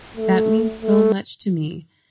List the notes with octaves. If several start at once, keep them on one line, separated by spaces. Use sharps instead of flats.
A3
A3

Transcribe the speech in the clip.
That means so much to me.